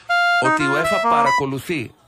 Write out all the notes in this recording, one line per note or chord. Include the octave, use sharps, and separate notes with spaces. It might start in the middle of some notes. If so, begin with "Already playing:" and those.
F5
D#4
F4
E5
A#3
B5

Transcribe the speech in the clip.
ότι η UEFA παρακολουθεί